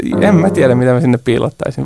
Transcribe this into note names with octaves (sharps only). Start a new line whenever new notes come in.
G2 F3 G#3